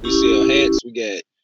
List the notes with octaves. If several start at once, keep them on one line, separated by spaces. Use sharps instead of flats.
C#4 E4 G4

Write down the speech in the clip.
We sell hats, we got